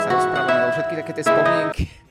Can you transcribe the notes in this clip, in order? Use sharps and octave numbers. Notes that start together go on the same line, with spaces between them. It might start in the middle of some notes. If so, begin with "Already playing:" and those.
Already playing: G#2 E3 G#3 E4 E5
F#4 F#5
F#5
E4 E5
C#3 E3 G#3 E4 E5
D#4 D#5